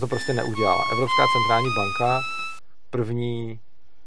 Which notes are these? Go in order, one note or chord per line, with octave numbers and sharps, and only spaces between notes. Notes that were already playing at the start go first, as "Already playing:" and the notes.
A6
C#6
C6
D#6
E6